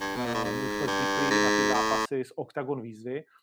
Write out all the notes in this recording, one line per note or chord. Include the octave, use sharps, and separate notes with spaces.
G2
B2
A#2
A2
G#2
G2
G#2
A2